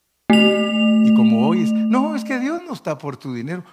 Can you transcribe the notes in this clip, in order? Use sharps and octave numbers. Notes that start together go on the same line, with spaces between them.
A3 F7